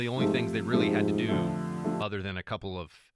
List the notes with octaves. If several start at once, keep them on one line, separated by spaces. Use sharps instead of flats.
G#2 C3 F3 A3
G#2 C3 F3 A3
F2 D3 F3 A3
F3 A3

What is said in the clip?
the only things they really had to do, other than a couple of